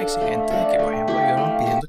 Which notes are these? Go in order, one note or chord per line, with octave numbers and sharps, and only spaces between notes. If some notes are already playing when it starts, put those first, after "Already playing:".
Already playing: D4 A4 F5
F5
A3 E5
E5
D4 A4 F5
D5
E5
A3 F5
G5
E4 G4
G5
F5
A3 G5
F5
G4